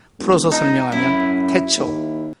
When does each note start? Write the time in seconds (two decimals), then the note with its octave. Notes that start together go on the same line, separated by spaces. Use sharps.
0.19 E1
0.52 D#4
0.92 F#2 E4
1.77 D#2